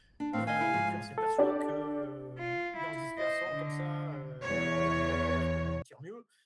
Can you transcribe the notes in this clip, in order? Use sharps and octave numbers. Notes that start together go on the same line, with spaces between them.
D4
A2 C4 F5
B4 D#5 F5 G#5
E4
G#2 F3
A4
D4 G4 D5
F4
E4
C5 D#5
D3
E2 C#5